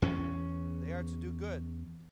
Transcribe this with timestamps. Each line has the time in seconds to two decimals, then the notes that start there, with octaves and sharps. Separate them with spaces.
0.02 E2 C#4